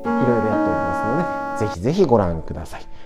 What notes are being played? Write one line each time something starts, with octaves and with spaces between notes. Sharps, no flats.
A#3 C#4
D#4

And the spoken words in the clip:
いろいろやっておりますので是非是非ご覧ください。